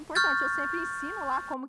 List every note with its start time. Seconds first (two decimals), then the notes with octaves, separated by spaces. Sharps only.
0.15 C#6 F6 G6 A6